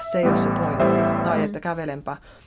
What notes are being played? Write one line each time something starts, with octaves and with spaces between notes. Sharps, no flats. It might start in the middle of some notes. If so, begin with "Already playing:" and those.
Already playing: E5
A1 A2 G3 B3
A1 A2 G3 B3 C5 E5